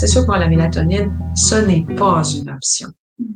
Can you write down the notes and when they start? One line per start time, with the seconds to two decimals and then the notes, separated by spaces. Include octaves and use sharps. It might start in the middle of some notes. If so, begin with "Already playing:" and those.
Already playing: E2
0.10 B2 F#3
0.32 E2
0.55 B2 F#3
0.77 E2
0.98 B2 F#3
1.20 E2
1.43 B2 F#3
1.65 G2
1.87 D3 G3 B3 F#4
2.09 G2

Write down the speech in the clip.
C'est sûr que moi, la mélatonine, ce n'est pas une option.